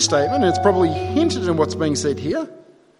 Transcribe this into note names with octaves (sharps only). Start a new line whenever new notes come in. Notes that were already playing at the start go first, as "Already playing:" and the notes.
Already playing: G#2
F#2 G#5
F#5
F#2
F#5
A3 F5
F3 C#5
F#2
F#2
F2 F#4
A3
F#3